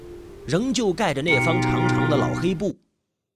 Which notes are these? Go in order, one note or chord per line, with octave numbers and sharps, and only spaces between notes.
B1 F4 G4 A#5 C#7